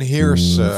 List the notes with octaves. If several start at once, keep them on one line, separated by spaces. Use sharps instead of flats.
F2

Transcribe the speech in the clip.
heers. eh,